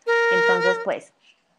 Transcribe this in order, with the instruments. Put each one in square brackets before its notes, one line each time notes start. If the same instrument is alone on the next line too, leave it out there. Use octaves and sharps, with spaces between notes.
[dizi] A#4